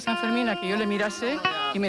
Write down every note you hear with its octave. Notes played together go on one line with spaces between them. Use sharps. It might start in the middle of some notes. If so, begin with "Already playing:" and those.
F4
F#4
G#4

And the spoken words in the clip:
San Fermín a que yo le mirase y me